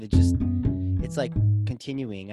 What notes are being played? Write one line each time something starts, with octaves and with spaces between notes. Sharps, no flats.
F2
F#2 B3
F#2
E3
G#2